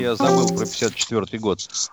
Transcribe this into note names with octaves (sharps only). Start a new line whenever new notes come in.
F3 C#4 G4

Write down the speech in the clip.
Я забыл про 54 год.